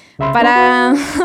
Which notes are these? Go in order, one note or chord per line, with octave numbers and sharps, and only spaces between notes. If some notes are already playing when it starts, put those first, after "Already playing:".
C2 C#3 E5 B5 C6
B3 D4 C6
F#4 B4 F5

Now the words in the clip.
para